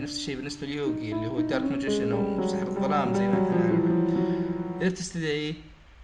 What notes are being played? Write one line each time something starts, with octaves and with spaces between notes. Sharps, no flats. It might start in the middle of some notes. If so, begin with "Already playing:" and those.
Already playing: D4
D#4
E4
D#4
C4
C#4
G#3
G3
F#3
G3
F#3
G3
F#3
F3
E3
F3
F#3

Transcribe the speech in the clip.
نفس الشيء بالنسبة ليوغي اللي هو Dark Magician أو سحر الظلام زي ما إحنا نعرفه. إذا بتستدعيه